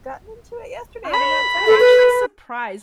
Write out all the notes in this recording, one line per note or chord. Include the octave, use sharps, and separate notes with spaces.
B5
A4
B4